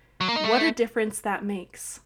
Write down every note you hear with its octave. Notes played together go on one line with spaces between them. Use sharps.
F#3
A#3
D#4
A3